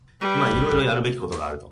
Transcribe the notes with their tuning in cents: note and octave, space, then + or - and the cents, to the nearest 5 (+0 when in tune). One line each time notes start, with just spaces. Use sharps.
G3 +0 B4 +0